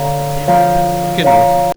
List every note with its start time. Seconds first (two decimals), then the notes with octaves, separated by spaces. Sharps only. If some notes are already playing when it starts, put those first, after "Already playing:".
Already playing: D3 C#5 F5 A#5
0.48 F3 C#5 F5 A#5
1.24 C#5 F5 A#5